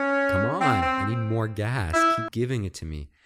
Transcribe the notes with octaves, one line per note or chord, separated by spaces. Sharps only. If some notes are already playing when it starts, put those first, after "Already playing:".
Already playing: C#4
C4
C4
E4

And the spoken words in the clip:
Come on, I need more gas. Keep giving it to me.